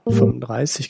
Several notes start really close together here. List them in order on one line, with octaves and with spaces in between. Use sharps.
A#3 A2 G3